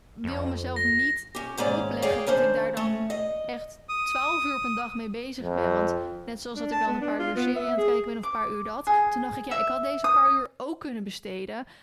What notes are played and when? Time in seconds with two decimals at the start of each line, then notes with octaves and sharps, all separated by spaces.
0.24 F2
0.76 A#6
1.35 C#4 G4
1.57 D#2 G#2 C#4 D5
2.02 G#4 C#5 D5 F5 G5
2.26 D#2 C#4 D4 C5
2.77 A3 C#4
3.10 D#5
3.89 D#6
5.41 F2
6.56 D4
6.72 A5
6.87 B3
7.01 D4
7.19 F4
7.36 B3
7.56 E5
7.78 G#4
8.23 D6
8.87 G#4
9.51 E5
10.04 D#6